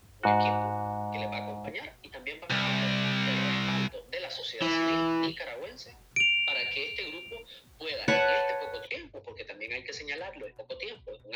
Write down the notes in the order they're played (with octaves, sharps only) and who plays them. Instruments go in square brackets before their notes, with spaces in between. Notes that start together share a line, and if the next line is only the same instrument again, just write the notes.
[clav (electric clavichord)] G#2 F#4
[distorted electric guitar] C2
[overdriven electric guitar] E3
[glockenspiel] D7 F7
[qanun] B4 C#5 F#5 A5